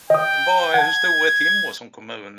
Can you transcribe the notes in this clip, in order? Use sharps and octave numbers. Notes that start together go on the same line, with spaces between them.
D#5 G5 D#6
F#5 A5 G#6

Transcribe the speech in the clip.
Var, hur stor är Timrå som kommun?